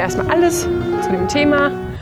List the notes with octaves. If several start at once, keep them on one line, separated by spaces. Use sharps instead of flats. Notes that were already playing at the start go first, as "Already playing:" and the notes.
Already playing: B2 F#3
F#4
D#4
F4
F#3 F4
B2
F4
G#4
F#4
G#4
B2 F#3 F#4